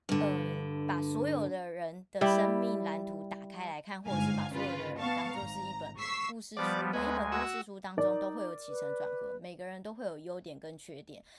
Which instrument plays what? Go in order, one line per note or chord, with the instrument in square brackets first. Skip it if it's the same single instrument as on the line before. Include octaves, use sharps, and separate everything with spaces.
[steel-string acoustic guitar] G2 D3
[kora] G3 E4
[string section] G1 G#2 F5 G#5
C#3 F4 B4
B3 F5 A5 C#6
G#1 A#5
C#6 E6 B6 C7
[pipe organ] F3 G3 B3 [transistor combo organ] D5
[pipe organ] D2 G#3 G#5 [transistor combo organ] B3
[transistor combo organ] F#4 E6
[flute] D#4 [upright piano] A#4 D5
[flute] B4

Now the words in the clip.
嗯，把所有的人的生命蓝图打开来看，或者是把所有的人当作是一本故事书，每一本故事书当中都会有起承转合，每个人都会有优点跟缺点，